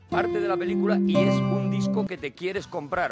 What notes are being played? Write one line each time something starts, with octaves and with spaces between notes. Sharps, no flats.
F4
G3
C3 G3 C5 D5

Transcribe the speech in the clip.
parte de la película y es un disco que te quieres comprar.